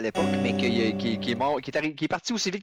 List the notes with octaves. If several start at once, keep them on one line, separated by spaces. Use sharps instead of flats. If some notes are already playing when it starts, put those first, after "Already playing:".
C2 G2 F#3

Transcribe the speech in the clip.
l'époque, mais qui, qui, qui est mort, qui est, arri- qui est parti aussi vite